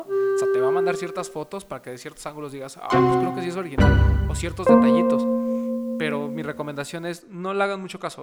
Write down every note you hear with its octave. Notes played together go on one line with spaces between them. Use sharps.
G4
C3 C4 F#4 F#5 C6
G1 C#2 G2 G3 B5 F#6
A#3 C5